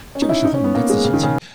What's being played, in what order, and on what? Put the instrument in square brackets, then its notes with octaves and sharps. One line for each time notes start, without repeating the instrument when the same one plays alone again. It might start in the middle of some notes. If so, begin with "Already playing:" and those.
[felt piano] C#4
D#4
E4
D#4
C#4
B3
A#3
G#3
C#3
D#3
C#3